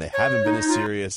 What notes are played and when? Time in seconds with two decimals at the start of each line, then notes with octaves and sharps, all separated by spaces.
0.13 C#5
0.44 D#4
0.68 F4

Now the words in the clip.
they haven't been as serious